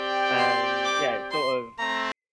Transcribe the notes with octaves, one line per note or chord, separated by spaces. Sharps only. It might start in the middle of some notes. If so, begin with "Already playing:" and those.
Already playing: C4 G4 D5 G5
C6
D6
C6
A3 C4 A#5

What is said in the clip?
um, yeah, it's sort of